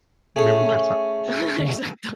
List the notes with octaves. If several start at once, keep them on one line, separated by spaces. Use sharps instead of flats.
A3 C#4 G#4